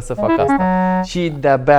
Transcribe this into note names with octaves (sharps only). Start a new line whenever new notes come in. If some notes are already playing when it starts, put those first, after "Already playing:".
G#3
E4
C#3
C#4
F#3